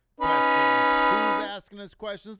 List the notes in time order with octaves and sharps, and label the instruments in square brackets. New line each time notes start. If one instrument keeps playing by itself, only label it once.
[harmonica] C#4 D#4 B4